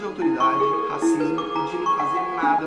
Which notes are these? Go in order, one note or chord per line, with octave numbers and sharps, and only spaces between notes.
E4
C#6
G#4
A4
E4
B4
D6
A#5
C#6
F#5
F#5
D4